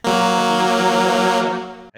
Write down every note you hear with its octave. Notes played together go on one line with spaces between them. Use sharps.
F#3 A#3